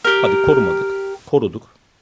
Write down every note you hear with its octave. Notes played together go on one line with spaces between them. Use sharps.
G4 A#4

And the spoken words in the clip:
Hadi korumadık. Koruduk.